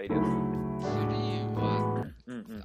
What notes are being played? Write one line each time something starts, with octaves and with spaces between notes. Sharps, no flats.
D2 C#3 F#3 A3 E4
A2 G#3 D4 F#4
A2 E3 G#3 B3 F#4